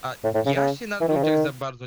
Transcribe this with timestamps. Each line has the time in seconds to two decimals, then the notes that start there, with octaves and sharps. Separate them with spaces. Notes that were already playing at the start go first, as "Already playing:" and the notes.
0.24 A2
0.35 A2
0.46 C#3
0.56 C#3
1.01 E3
1.08 D#3
1.15 C#3
1.23 D#3